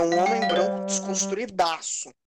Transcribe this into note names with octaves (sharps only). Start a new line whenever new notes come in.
G3 F5
G5
F5
C5
D5
G3